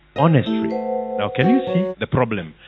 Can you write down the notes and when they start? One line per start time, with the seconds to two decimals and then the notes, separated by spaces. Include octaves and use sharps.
0.16 C5 D#5
0.46 A3 E4 G4
0.70 B4 C5 F#5
1.41 C4 F#4
1.67 F#3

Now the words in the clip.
honestly. Now, can you see the problem?